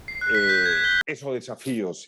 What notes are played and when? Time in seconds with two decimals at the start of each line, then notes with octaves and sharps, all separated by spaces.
0.08 C7
0.21 F#6
0.35 B6
0.49 G6
0.66 G#6
0.84 G7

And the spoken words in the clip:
eh, esos desafíos.